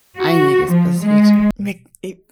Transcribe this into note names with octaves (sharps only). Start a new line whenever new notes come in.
F#4
F3
G#3